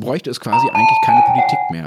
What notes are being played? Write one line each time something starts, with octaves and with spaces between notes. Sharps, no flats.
A#5
A5
G#5
G5
F#5